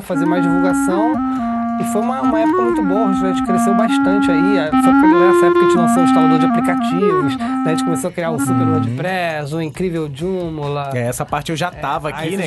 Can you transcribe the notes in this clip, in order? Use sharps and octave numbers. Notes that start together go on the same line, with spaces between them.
C#4
D#4
C#4
F4
D#4
A#3
C4
A#3
C4
D#4
D#4
F#4
F4
D#4
C#4
C4
A#3
C#4
C4
C4
C#4
D#4
F4
F4
A#3
C4
C4
A#3
C4
A#3
C4
G#4
F#4
C#4
C4
A#3
C4
A#3
C#4
C4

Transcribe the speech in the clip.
Fazer mais divulgação. E foi uma, uma época muito boa, a gente cresceu bastante aí. Foi nessa época que a gente lançou o instalador de aplicativos, né? a gente começou a criar o Super WordPress, o Incrível Joomla. Uhum. É, essa parte eu já tava aqui, Aí né?